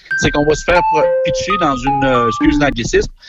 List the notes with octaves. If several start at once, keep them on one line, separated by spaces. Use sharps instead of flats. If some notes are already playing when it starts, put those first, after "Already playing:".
G6
A5
C5
D#6
G#5
D6
D4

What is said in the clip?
C'est qu'on va se faire pitcher dans une, euh, excuse l'anglicisme,